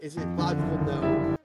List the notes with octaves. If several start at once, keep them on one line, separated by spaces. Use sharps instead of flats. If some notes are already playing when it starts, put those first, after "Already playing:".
F2
D3
F#1
F#1
G3 E4 E5